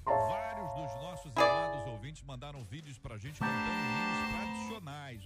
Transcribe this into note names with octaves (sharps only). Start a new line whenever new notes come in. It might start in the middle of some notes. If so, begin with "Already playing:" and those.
C#5 E5 F5 A5 A#5 C6
E4 G#4 D5
A3 B3 D4 G4 C5 G5 A5 A#5